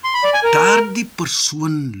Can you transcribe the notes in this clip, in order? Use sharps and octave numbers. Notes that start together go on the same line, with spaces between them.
C6
B5
D5
G#5
A#4